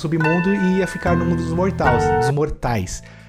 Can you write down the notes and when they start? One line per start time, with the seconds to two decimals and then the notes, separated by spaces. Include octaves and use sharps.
0.20 B4 A5
1.07 E2 B2 C5
1.84 F#1 D#2 A4 A#4 F#5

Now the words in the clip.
submundo e ia ficar no mundo dos mortais, dos mortais.